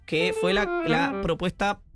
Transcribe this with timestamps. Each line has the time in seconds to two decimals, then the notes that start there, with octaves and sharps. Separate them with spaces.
0.20 A4
0.36 A4
0.51 G4
0.65 F4
0.81 E4
0.89 A#3
0.97 C#4
1.12 G3